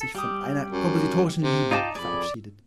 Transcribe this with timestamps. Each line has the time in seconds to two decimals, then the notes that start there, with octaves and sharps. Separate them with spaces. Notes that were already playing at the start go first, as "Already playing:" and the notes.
0.01 A4
0.15 G3 G4 D#6
0.70 F#2
1.42 C3
1.71 D#4 F4 D5 G5 A5 D6
1.95 F2 G#4 D5 B5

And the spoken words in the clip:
sich von einer kompositorischen Liebe verabschiedet.